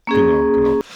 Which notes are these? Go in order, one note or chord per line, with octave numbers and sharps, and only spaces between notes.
A#3 C#4 G#4